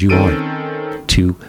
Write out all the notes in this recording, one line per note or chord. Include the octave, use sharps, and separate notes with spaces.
D#3 C4 C#4 A4 D7 D#7